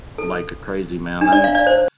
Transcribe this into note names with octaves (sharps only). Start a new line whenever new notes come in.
A4
D4
D5
F5
D5
C5